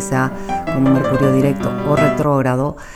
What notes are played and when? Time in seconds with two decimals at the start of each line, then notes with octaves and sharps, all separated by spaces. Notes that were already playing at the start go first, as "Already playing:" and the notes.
Already playing: G3
0.13 B1
0.31 G3
0.49 F2 G5
0.67 E3 E5
0.86 A1 D5
0.95 C5
1.04 A2 D5
1.14 C5
1.23 G2 D5
1.42 G2
1.60 B2
1.78 G3
1.97 B2 E5